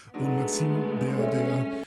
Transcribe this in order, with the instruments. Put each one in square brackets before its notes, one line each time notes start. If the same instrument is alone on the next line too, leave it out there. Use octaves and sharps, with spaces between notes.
[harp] F#3 D4 D#4 [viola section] G#3 A3 [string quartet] B3
[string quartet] C#4 [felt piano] A4 C#5 E5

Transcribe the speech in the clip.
Und Maxim der der